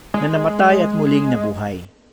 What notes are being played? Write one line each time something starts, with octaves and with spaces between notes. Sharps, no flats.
G#3